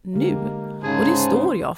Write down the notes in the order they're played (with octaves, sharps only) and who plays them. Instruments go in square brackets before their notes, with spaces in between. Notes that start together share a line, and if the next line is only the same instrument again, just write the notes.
[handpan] D3 G#3 G4 [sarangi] A#3
[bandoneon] G#2 C#3 [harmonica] G#4 G#5 A5 [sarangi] C5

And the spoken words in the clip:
nu. Och det står jag